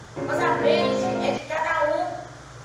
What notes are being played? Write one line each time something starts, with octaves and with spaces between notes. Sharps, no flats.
A#2 C#3 C#4
A#3 A#4
G#3 A#3 A#4
C4 C5
A#2 F#5
F5